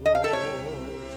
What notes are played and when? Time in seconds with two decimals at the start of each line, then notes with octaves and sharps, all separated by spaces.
0.06 D#5
0.15 F5
0.24 A4
0.33 C#5